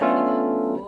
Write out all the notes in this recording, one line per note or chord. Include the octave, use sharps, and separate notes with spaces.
A3 B3 C#4 D4 F4 A4